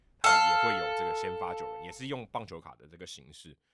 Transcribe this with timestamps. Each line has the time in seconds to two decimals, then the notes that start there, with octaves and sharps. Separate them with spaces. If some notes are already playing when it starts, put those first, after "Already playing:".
0.24 A4 F5